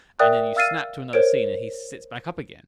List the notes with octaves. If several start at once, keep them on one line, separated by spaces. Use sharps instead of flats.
A#4 D5 E5 G5 D#6 F#6
F5 E6 F6 A6 C7 D#7
A#4 C5 C#5 D7